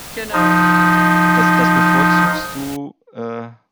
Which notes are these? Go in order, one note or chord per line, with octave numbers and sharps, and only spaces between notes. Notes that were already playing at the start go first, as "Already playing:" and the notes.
F3 D#4